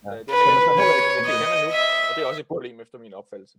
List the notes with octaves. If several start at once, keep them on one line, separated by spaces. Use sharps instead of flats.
B4
C#5
D#5
E5